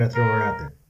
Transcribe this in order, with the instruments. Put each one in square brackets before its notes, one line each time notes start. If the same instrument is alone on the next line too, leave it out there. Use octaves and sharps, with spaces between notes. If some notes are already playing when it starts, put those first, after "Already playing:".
[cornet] A#4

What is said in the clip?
to throw her out there.